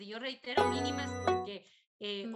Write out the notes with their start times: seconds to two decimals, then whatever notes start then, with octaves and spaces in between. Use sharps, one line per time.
0.57 F#2 B3 G#4 B4 B6
1.27 F#4